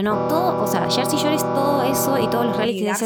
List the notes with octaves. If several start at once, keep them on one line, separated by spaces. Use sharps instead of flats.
B2 E3 G3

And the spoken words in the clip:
o no. Todo, o sea, Jersey Shore es todo eso y todos los reality Y de ese